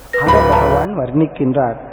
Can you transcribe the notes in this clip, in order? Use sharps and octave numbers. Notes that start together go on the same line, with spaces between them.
B4 A#6
D1 B5
F5 A5 A#5